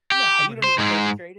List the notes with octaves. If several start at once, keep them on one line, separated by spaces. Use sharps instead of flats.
G4
C5
G#2 G#3